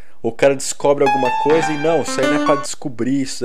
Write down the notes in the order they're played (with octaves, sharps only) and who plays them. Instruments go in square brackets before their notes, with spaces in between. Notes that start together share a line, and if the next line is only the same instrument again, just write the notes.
[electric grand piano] G#5
A5
C#2
G5
C4
D4
C#6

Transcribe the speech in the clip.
ou o cara descobre alguma coisa e não, isso aí não é para descobrir, isso